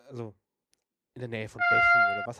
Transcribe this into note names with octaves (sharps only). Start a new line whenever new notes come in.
F5